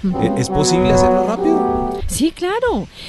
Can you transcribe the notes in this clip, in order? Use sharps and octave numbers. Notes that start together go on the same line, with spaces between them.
G2 C#3 F3 F#3 B3 C4
F#3 B3
F#3 A3 B3 G4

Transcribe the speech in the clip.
Eh, ¿Es posible hacerlo rápido? Sí, claro.